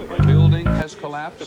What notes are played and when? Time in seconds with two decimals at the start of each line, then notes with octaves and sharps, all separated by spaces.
0.19 G1
0.65 A1